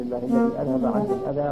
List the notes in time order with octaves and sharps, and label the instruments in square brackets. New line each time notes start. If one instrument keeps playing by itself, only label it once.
[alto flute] A#3
C4
A#3
G#3
G4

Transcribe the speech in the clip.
لله الذي أذهب عني الأذى